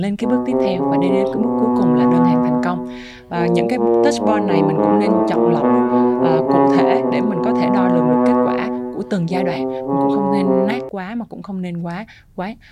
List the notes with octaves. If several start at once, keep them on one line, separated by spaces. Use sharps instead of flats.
B2
C3
C#3
C3
B2
A#2
A#2
G#2
G2
G#2
A2
A#2
B2
B2
C3
C#3
C3
B2
B2
C3
C3
C#3
C#3
C3